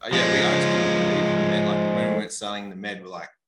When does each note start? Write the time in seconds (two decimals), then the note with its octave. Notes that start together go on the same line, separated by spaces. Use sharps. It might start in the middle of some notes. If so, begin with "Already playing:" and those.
0.13 F3 G#3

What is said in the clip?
Uh, yeah, we I just couldn't believe the med. Like when we went sailing the med, we're like,